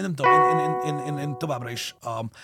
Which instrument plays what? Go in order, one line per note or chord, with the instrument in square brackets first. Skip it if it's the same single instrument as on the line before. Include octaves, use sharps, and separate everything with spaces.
[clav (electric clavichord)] F#4 B4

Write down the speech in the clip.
nem tudom, én, én, én, én, én, továbbra is a,